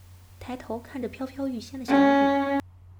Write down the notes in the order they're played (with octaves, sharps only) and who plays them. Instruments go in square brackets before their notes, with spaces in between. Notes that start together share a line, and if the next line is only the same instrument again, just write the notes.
[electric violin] C#4